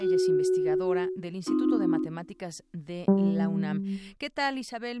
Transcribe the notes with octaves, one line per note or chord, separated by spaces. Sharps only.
F#4
C4 D#4 F4
G3